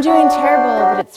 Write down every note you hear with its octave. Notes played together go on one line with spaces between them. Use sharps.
F#3 D4
C5
F#3 G4